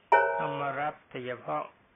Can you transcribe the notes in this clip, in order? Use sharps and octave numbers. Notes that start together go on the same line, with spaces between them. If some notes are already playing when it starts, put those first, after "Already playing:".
A#4 C5 C#5 E5 G#5 A#5